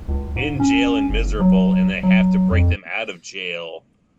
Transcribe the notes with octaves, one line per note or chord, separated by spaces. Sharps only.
C#2
G#2
C#4
F#1
F#3
F#3
F2